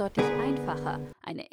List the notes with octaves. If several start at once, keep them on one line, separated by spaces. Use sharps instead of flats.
D3 B3 G#4 A#4 B4